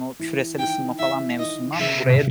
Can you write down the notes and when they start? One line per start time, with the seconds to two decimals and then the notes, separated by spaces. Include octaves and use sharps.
0.19 E3
0.59 D#3 G5
0.99 E3 E5
1.39 D#3 D#5
1.79 C#3 E5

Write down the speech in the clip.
o küresel ısınma falan mevzusundan buraya